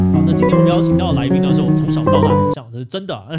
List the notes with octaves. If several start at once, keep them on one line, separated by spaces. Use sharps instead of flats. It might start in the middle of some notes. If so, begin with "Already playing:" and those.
Already playing: F#2
D#3
F#3
B4
E3 C5
E3
F2
C#3
F#3
D#3
D#3
D#3
G2 C5
B4
A#4
D3 B4